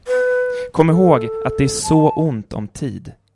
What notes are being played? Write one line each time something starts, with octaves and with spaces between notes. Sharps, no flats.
B4
A4
A5